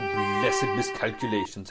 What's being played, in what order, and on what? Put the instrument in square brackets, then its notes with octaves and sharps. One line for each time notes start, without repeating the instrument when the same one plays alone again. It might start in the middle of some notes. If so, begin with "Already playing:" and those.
Already playing: [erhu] G4
[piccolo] C6
A#5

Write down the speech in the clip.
blessed miscalculations